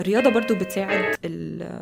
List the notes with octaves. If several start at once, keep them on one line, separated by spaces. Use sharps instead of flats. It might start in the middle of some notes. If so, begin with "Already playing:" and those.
C5 D#5
D#4 G#4 A4 C#5 E5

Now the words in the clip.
الرياضة برضو بتساعد